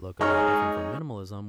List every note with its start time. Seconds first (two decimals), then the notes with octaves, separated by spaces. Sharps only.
0.21 G#3 D#4 G#4 C#5 A#5 F6